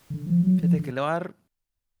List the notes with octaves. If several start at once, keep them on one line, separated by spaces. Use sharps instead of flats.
D3
F3
F#3
F3
D3